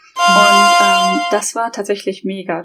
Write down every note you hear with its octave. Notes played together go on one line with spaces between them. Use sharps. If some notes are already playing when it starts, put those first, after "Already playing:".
F5 C6